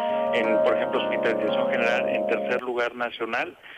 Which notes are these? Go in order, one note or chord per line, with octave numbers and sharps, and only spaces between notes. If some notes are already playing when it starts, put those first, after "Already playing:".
Already playing: G#3 A#3
C#3
C#3
F3 C#4 D#4
G#3
C#3
G#3 C4 D4
C#3
C#3
C#4
F3 A#3 C4
G#3
C#3
G#3
C#3
C#3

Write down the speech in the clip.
en, por ejemplo, hospitalización general en tercer lugar nacional.